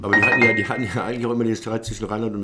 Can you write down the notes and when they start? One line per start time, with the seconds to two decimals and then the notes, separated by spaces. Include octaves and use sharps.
0.13 A#6
0.23 D#7
0.32 A#6
0.42 C7